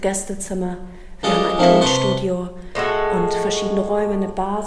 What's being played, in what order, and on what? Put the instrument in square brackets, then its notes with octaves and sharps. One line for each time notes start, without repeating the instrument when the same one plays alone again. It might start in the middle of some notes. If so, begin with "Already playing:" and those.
[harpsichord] C#2 G3 G#3 A4 D5 D#5
F2 A2 F3 A#3 D#4 E4
C3 B4 C5 A5 C6 C#6
[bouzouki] A2 G#3 F#4 A4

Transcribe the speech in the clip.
Gästezimmer. Wir haben ein Tonstudio und verschiedene Räume, eine Bar